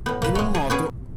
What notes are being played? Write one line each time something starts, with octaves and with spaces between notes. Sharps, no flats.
A2 B3
A#3 B4
F#3 G#3
G#4
B3 C#4 G#4